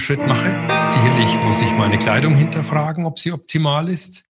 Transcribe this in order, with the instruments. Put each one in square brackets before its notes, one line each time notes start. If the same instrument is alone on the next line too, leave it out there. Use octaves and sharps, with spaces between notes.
[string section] A#2 E3 [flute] D4
[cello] A3 [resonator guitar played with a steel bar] G4 D#5 [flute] A#5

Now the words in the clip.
Schritt mache. Sicherlich muss ich meine Kleidung hinterfragen, ob sie optimal ist.